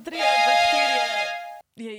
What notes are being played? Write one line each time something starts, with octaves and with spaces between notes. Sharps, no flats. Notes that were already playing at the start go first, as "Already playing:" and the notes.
D#5 F5 G#5